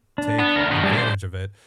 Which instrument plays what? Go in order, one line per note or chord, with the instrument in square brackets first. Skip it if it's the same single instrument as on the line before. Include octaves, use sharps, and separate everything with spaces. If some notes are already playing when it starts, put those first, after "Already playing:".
[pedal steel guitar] D4
[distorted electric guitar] B3
D2 A#4
B2 D#3
[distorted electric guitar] C2 E3 [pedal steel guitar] G3 D4 G#4
[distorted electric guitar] C5 [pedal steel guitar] D5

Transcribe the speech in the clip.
Take advantage of it.